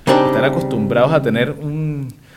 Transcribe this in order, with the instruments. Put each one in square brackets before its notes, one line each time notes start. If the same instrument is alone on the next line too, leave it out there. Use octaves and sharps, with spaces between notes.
[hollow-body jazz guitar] C#3 G3 C4 D4 D#4 G4